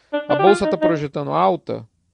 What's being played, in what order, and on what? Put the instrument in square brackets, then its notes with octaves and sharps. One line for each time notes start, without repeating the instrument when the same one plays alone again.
[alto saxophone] D4
D4
G4
F4
D#4
D#4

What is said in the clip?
A bolsa está projetando alta